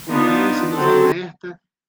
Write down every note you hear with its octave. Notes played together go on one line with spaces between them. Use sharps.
B3 D4 D#4 F4
F#3 C4 A4